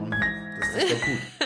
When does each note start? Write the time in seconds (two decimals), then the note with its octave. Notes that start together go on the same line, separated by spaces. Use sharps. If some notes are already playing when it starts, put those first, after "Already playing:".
Already playing: G#2 E3
0.12 G#6
0.22 A#6
0.62 A#6
1.02 B6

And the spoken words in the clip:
Anhören. Das, das war gut.